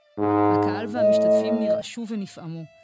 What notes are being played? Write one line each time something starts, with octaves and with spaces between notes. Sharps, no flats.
G#2
A2 D#5